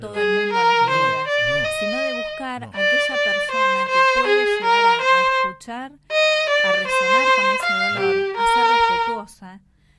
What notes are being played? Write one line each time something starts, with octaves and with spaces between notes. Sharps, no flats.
G#4
A#4
C5
D5
D#5
D5
D5
C5
C5
G#4
A#4
C5
D#5
D5
C5
F5
G4
A#4